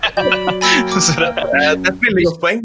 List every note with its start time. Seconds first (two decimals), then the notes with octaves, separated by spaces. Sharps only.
0.17 F#3 D5 B5 G6
0.61 A#3 G5 G#5 B5 E6
0.92 D6
1.52 F#2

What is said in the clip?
Så det det er et veldig godt poeng.